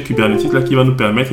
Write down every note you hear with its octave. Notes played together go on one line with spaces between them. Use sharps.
A4
G4
F4
F4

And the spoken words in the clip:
Kubernetes là qui va nous permettre